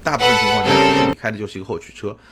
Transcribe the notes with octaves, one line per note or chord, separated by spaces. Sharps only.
A4 B4 F#5
C#3 G3 C4 A4 A#4 C5